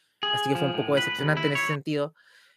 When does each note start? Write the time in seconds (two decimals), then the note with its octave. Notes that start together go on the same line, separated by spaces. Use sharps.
0.23 G#4
0.55 F3
0.74 A2
0.97 B4
1.19 D#2
1.37 E4
1.55 C#5